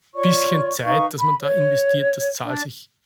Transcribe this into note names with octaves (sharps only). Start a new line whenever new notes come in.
F4 C#5 D5 C#6
D#4 B4 F5 C#6
B5
C#5
D4 D5